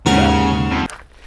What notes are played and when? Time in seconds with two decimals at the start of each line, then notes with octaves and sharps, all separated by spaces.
0.06 D#2 G#2 C#3 A#4 F#5 G#5
0.71 F2